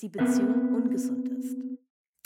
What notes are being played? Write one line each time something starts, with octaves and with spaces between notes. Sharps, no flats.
B3 C4 A#4 B4 E5